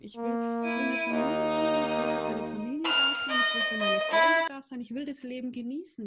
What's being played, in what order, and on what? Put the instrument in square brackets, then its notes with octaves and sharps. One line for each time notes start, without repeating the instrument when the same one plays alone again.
[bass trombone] A#3
[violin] E4 D#7
[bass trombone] D#2 [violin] D#4
[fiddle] F6
D#5
D#5
E4